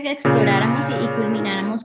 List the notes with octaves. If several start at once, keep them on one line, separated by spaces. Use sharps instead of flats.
A#2 C#3